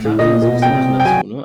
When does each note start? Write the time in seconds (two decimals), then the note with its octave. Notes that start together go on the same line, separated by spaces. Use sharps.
0.05 A2
0.19 A#2 D#5
0.42 A#2
0.48 B2
0.62 G5
0.70 C#3
0.77 C3
1.00 G5
1.05 F#3 G#5